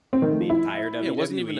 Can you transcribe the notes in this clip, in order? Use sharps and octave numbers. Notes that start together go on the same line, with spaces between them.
C4
D#3
A3
F3
E4